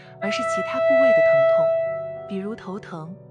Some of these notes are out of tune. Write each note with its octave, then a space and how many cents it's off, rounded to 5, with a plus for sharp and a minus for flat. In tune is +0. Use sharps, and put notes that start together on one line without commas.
E5 -5